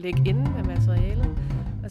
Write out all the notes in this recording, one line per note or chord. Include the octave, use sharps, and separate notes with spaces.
C3
C#3
F2
C4
A2
D#1
F1
D#3
C#3
B1
G#1